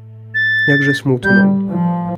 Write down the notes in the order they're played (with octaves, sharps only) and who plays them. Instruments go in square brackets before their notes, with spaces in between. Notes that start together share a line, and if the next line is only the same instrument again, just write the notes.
[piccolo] A6
[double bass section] G3 [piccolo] G6
[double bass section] F3